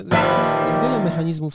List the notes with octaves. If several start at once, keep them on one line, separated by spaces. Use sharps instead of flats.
A#1 D#3 F3 G4 B4 E5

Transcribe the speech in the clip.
y, jest wiele mechanizmów